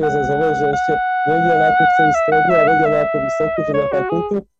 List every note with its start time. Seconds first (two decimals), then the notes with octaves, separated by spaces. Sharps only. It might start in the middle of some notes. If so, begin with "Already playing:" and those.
0.03 F#5
0.73 F#5
2.15 E5
2.32 F#5
2.50 E5
2.68 F#5
2.86 E5
3.56 D#5
3.74 C#5
3.92 F#4
4.09 G#4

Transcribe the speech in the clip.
a zase hovoril, že ešte nevedel, na akú chce ísť strednú a vedel na akú vysokú, že na fakultu.